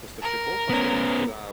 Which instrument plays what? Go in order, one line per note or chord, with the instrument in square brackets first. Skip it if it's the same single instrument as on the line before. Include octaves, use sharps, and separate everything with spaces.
[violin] A#4
[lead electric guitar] B3 C#4